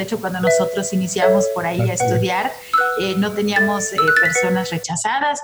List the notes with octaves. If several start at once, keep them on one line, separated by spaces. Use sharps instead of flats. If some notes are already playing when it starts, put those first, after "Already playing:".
B4 E5
A4 C#5 E5
B4 F#5
E6
B4 F#5 F#6
A4 E5 A6
E6
F#6
A6
B6
B4 F#5 C#7